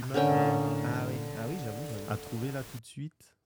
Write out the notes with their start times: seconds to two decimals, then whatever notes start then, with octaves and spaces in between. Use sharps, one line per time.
0.14 D3 A#3 C#4 G5